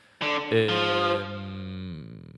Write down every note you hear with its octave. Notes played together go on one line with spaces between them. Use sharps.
D3
F3